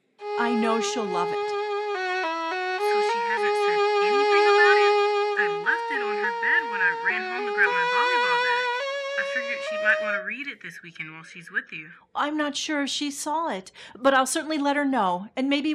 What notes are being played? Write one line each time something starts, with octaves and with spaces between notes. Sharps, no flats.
G#4
G#4
F#4
E4
F#4
G#4
A#4
G#4
G#4
A#4
G#4
A#4
F#4
G#4
B4
C#5
D#5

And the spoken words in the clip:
I know she'll love it. So she hasn't said anything about it? I left it on her bed when I ran home to grab my volleyball bag. I figured she might want to read it this weekend while she's with you. I'm not sure if she saw it, but I'll certainly let her know, and maybe